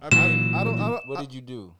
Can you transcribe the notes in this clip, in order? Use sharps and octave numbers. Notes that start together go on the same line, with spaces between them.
A#2 E3 F#3 E7